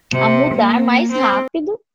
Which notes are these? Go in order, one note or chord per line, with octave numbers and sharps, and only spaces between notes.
C3
A#3
C4